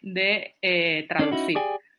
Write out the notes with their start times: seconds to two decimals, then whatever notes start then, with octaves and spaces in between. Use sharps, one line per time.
1.19 C#4 D4 A4 D5
1.31 C#4 D#4 E4 F#4
1.55 G4 G#4 D5 G5 G#5